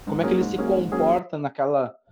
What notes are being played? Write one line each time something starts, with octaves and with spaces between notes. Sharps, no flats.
G#2
F#3 A#3 C#4 G#4
G#2
F#3 A#3 C#4 G#4
G#2
F#3 A#3 C#4 G#4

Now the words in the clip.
Como é que ele se comporta naquela,